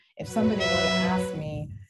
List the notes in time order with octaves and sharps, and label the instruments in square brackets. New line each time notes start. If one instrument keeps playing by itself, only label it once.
[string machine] F#3 B4
[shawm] E5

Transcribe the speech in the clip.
If somebody were to ask me,